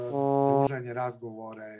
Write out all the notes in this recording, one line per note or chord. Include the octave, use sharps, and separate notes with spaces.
C#3